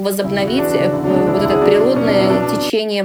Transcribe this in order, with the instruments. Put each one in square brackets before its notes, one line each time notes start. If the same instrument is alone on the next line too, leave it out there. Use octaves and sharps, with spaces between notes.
[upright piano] C#3 E4
E4
C#3
F#4
E3 D4
C#3
D3 E4
D4
G#3
D4
G#3 E4
E4
D3 G#4
F#3 D4
B2
B2 C#4
D4
F#3
E4
B2 D4
B2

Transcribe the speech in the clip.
возобновить э, вот это природное течение